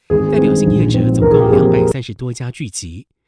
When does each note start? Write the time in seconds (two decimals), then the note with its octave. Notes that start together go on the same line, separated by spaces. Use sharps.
0.10 G#1 G#4
0.38 G2 D#3 G#3 C4
0.66 A#1
0.94 G#2 F3 C4
1.21 A#1 A#4
1.31 G#4
1.40 G4
1.49 A#2 F3 C4 G#4